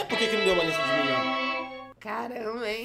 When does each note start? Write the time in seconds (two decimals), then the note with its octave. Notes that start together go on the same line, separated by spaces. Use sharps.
0.10 E4 A4 C5 E5
0.74 C4 C#5 C#6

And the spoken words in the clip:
É, por que, que não deu uma aliança de um milhão? Caramba, hein?